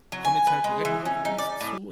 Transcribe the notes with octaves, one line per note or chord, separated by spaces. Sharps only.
F#3
G#5
B4
G#3
E3
C#4
D#4
D5
A2